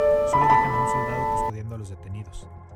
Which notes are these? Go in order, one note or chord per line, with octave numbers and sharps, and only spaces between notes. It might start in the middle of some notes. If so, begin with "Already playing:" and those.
Already playing: A4 D5
B5
A5
B5